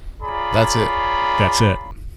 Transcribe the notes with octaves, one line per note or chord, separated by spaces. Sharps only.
F4 G#4 C#5 D5 A#5 B5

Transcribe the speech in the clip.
That's it. That's it.